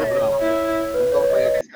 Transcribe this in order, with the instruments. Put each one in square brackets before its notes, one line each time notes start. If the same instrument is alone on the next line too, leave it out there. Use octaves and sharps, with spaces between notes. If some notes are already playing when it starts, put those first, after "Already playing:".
Already playing: [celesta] C#5
C#5
[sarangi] E4
[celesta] B4
C#5
D#5